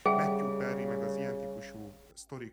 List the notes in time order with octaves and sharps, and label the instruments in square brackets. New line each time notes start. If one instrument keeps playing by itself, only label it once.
[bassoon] C#3 [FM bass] G3 [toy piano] G#4 [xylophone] E5 F#5 G5